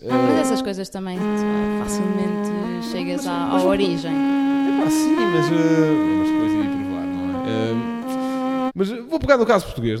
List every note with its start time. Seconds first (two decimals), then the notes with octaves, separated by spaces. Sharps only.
0.10 C4
1.18 G#3
1.90 G#3
2.63 A#3
2.99 C#4
4.08 C#4
4.81 D#4
5.17 F4
5.52 D#4
6.61 C#4
7.34 C4
7.70 A#3
8.06 C4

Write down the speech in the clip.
Ah, eh, mas essas coisas também ah, facilmente chegas mas- à, mas à origem. É pá, sim, mas, eh, mas depois ir provar, não é? Eh, mas vou pegar no caso português.